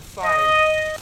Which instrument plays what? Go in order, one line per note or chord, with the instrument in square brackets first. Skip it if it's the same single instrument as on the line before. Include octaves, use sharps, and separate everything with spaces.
[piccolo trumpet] D#5